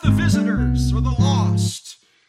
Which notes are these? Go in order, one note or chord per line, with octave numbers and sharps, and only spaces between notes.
G1 G#2 G#3 C4
G3 A3 B3 D4
C2 B3
G#2 F3